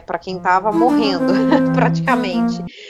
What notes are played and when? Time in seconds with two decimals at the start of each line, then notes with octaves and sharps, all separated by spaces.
0.27 F3
0.72 F3 E4
0.88 D4
1.03 C#4
1.18 E3 C4
1.63 E3
2.08 F3 B3
2.31 A#3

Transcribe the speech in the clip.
Para quem estava morrendo, praticamente,